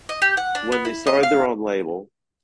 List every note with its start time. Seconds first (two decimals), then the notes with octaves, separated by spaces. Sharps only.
0.09 D#5
0.22 G4
0.37 F#5
0.55 D4
0.72 B3
0.85 E4
1.07 D#5
1.23 F5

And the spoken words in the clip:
when they started their own label,